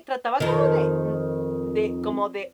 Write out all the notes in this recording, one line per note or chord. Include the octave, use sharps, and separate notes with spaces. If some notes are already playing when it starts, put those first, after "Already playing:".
F2 D#3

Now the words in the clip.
trataba como de... De, como de